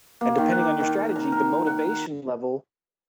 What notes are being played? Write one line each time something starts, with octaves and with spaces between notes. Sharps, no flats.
A#3
D#3
F#5
D#3
A#5
A#4
F#5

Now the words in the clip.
And depending on your strategy, the motivation level